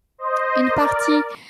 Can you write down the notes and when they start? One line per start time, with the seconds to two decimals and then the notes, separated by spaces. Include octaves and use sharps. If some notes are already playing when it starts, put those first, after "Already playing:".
0.18 C5 D#5
0.68 A#4 D5